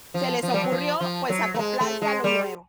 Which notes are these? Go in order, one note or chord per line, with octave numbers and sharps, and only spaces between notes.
F3
F3
G3
F#3
F3
F3
F#3
A3
G#3
A3
G#3
G3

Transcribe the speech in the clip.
se les ocurrió pues acoplarse a lo nuevo.